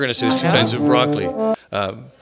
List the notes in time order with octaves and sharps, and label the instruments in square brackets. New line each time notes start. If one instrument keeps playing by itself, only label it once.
[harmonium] C4
E3
A2
D3
D3
C4
A3